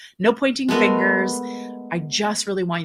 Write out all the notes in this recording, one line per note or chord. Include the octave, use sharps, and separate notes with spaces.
G#3 A3 B3 A#4